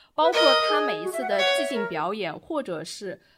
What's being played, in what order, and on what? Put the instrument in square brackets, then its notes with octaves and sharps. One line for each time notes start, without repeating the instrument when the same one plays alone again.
[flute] B4
[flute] A#4 [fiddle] D#5
[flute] G#4
F#4
E5
F#5
E5
[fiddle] C#5 [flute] F#5
[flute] E5
A#4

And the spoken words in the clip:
包括他每一次的即兴表演，或者是